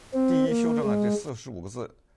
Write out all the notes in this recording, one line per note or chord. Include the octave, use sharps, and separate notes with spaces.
C4
A#3
G#3